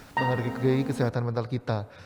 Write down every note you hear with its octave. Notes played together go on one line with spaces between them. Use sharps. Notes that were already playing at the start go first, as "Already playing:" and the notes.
G#3 A#3 C4 A#5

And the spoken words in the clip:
menghargai kesehatan mental kita.